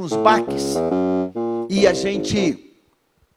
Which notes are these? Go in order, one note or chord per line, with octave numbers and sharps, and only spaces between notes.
A2
A#2
C#2
E2
F#2
A#2
C2
G#1
C2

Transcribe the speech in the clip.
uns baques e a gente